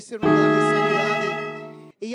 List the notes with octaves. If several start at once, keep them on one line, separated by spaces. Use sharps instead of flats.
D#3 F#3 A3 A#3 G#4 E5